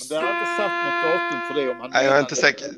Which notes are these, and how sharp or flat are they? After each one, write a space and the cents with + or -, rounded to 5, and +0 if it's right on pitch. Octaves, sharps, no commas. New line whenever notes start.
F4 -20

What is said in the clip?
Men det har inte satt något datum för det om han Nej, jag är inte säker.